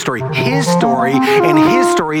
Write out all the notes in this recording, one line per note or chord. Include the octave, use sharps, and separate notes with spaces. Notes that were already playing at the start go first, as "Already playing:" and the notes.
C3
D#3
C3
D#3
F3
A#3
A#3
C4
G#4
F4
D#4
F4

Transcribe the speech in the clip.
story? His story, and his story